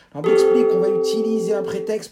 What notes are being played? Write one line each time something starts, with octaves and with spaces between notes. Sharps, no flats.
C4 G4 A4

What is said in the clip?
Rabbi explique qu'on va utiliser un prétexte